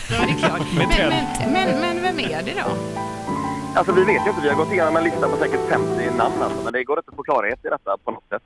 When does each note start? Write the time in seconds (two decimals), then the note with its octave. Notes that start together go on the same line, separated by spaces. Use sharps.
0.18 G2 D3 F#3 A3 A5 C6
0.80 E2 D3 A3 G5 B5
1.11 F#5 A5
1.41 B2 A3 E5
1.53 F#5
1.65 C5 E5
2.04 B2 G3
2.65 A2 E3 G3 B4 D5
2.96 G5 B5
3.27 F#2 D3 A3 B5
3.36 C6
3.44 G5 B5
3.89 G2 E3 A3 C6
3.99 B5
4.09 A5
4.18 G5 B5
4.50 A2 E3 G3 G5 B5
4.82 E5 G5
5.12 G2 E3 G3 B4
5.26 A4
5.39 G4
5.52 F#4 A4
5.74 A2 E3 G3 E4 G4
5.90 F#4
6.04 E4
6.21 F#4
6.36 E2 B2 G3 E4 G4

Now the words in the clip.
ja, det är klart. Men, men, men, men vem är det då? Alltså vi vet ju inte, vi har gått igenom en lista på säkert 50 namn alltså, men det går inte att få klarhet i detta på något sätt.